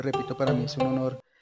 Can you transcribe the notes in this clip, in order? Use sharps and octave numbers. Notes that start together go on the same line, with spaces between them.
G4
D3
C4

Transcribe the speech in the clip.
y repito, para mí es un honor